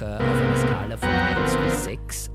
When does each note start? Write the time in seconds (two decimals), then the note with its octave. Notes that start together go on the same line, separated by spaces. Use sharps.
0.20 G#2 C3 A#3 B3
1.02 F2 F#3 B3 F#5 G5 A#5
1.36 D3 F3 B3 C4 A#4